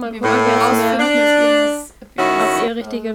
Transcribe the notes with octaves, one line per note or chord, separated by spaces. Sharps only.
A2
D4
D#3 C#4 E4 F#4 C#5